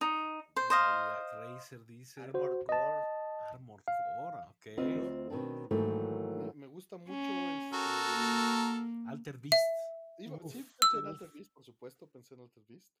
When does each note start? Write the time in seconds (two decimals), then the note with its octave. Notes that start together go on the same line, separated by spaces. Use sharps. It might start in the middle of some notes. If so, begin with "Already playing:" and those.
0.01 D#4
0.56 C5
0.70 C5 D#5 F5
2.34 F#4 C5
2.69 D#5 A5
3.88 F5
4.77 D2 C4 F4 B4 D#5
5.30 B2 D#3 C4 D4
5.71 G#2 D#3 E3 F#3 A3 A#3
7.09 C#4
7.73 F#4 A4 A#4
8.11 A#3
9.52 E5
10.82 E6